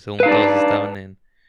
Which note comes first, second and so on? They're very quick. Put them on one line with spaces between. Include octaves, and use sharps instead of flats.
B4 F5 D#4 D5 D4